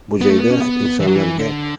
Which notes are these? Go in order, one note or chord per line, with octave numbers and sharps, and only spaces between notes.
B3
A3
B3
C#4
B3
E3
F#3
E3
D3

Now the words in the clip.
Bu joyda insonlarga